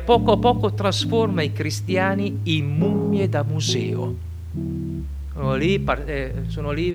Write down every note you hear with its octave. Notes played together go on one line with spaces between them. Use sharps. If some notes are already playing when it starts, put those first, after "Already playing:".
Already playing: B1
A2 F#3 A3 D4
G#2
E3 B3 D4
G#2
E3 A3 C#4 G#4
G#2
E3 G#3 C#4 G#4
A2
E3 B3 F#4
E2
D3 F#3 B3 E4
C#2
C#3 G#3
A1
A2 E3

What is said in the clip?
poco a poco trasforma i cristiani in mummie da museo. Sono lì, eh, sono lì,